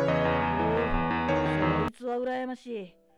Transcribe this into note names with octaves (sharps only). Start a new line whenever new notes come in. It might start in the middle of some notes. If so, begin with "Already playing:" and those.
Already playing: C#3 E3 B4 C#5
E2 D#5
E2
E2
E3
E2
E2
E2
D#3 C#5
D#3
E2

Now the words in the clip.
おお、そいつは羨ましい。